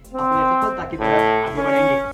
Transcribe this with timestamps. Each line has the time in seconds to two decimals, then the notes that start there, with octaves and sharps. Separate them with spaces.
0.14 C4
1.00 A2
1.58 C#4